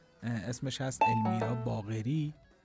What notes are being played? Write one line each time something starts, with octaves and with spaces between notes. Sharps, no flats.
A5
F#3
A3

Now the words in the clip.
اسمش هست المیرا باغری